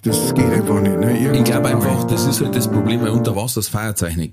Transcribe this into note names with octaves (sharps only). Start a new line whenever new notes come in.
E3 A#3 D4 A4
C3
E3 A#3 D4 A4
G3
D4 A4
G3
D4 A4
A#2
A3 D4
A#2
A3 D4
A#2
F3 A#3
A#2
F3 A#3
A2
G3 D4
A2
G3 D4
A#2
A3 D4
A#2